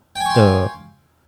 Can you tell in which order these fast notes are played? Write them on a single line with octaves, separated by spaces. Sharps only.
G5 G#5 C#6 C6 F5